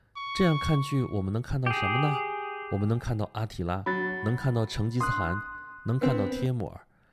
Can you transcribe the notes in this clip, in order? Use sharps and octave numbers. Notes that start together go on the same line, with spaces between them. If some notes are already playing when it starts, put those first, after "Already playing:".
C#6
G4 G#4
F#3 B5 A6
C6 D#6 F#6
B3 C4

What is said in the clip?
这样看去，我们能看到什么呢？我们能看到阿提拉，能看到成吉思汗，能看到帖木儿，